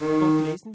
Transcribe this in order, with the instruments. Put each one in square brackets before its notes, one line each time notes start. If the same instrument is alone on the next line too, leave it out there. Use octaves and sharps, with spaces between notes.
[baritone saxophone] D#3